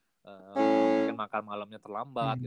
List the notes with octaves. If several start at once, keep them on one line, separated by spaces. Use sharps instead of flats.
A2 C#4